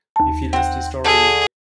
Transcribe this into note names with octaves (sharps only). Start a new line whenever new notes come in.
D#2 A5
C4 F#5
D3 A3 G#4